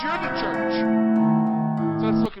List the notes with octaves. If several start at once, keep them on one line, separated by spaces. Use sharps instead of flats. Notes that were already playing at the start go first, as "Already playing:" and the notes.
Already playing: G3 D#4
F#4
C3 E4
A3 F#4
A3
D#3
D#3
A2
B3